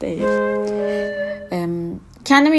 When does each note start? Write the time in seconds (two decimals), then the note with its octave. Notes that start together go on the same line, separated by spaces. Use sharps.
0.19 G#3 C5
0.77 D5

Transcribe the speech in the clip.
değil. Kendimi